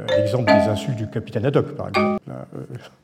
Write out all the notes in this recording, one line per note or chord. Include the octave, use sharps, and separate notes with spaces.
C5 D5
G#3 C#4 D#5 E5 F#5
G#3 F#4 G5 D6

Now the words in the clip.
L'exemple des insultes du capitaine Haddock, par exemple.